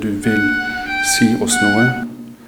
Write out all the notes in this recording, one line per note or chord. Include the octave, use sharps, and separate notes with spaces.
F#5
G5
F#5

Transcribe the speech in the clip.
du vil si oss noe.